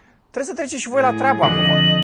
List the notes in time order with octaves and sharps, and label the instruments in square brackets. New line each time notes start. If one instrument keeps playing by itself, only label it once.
[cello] A2 G#4
[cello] F2 D#5 [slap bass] D3 [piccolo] F#7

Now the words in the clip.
trebuie să treceți și voi la treabă acum.